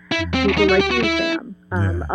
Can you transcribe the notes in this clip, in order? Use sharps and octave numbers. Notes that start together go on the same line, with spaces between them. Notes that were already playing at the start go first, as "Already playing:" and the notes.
E4
C4
D#4
F#4
G4
F#4
E4